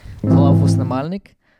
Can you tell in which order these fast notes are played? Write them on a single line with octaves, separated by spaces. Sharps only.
G#2 C4 E3